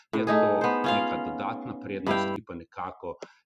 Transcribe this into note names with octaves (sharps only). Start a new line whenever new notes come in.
A2
A3 D#4 G#4
B3 C5
C#4 F4 F5
G2 E4 F5 G5